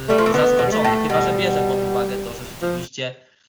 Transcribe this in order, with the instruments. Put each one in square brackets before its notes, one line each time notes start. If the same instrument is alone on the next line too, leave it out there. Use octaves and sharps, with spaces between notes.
[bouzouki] G3 [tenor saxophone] A3
[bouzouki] F3
E3
[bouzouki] D3 [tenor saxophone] B3
[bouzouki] B2
[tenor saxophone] G3
A3
[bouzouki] A2
[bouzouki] B2 [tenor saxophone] G3
[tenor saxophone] F3